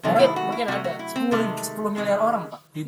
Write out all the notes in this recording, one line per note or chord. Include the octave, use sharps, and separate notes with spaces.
C3 D#3 F#3 A3
E4
F#4
E4
C3 D#3 F#3 A3 F#4
F#4
E4
C4
C3 D#3 G#3 A3
C3 D#3 G#3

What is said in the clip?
mungkin mungkin ada sepuluh ribu sepuluh miliar orang pak di